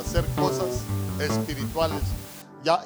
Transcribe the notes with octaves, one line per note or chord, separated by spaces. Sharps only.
A2
B2
B2
D3
C3
B2
A2
G2
F#2
A2
B2
A2
F#2
F#2
G2
F#2
G2